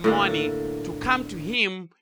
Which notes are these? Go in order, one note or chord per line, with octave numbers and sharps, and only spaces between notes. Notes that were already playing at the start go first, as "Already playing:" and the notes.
A2 D3 A#3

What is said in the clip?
morning to come to him